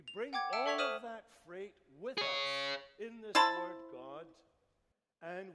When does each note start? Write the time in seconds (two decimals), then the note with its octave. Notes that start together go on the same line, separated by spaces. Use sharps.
0.08 F7
0.33 F#5 G5 D6 G#6
0.53 E5 A5 E6 C#7 D7
0.66 A4 E5 C#6 G#6 B6 F7
0.78 C5 D#6 F6 D#7 E7 F#7
2.18 G#4 C#5
3.35 E4 C5 A5 B5